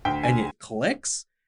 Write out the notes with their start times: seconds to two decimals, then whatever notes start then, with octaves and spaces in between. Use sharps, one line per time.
0.05 D2 G5
0.23 G#5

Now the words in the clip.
and it clicks,